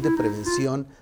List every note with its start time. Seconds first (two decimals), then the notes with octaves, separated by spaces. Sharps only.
0.01 E4
0.16 D#4
0.46 F4